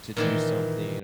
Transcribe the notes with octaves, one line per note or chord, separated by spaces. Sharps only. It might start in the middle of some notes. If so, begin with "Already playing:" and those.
A#2 D#3 E3